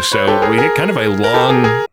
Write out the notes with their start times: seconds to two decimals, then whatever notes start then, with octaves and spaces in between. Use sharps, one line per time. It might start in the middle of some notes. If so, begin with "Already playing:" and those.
Already playing: C5
0.12 B4 C#5
0.27 G4 A4
0.42 G#4 A#4
0.58 G#4 A#4
1.24 A#4
1.34 G4 A4
1.49 G#4 A#4
1.64 G#4 A#4